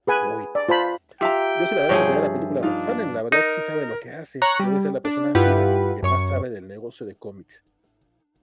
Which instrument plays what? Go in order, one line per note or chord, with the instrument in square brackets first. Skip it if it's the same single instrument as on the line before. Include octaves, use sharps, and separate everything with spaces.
[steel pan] G#4 B4 G#5
D5
F4 C5 A5 B5
[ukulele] F4 A#5 [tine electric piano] G4 E5 [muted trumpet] G5
[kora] G2 F3 G#4 [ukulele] F#4 C#5
[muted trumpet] D4 [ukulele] D#4 F4
[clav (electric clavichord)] D#4 [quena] A#4
[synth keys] C#5 A#5 C#6 F#6
G3
D4
G2 E4 F4 G4 B4 F#5
F#2 C#5 C#6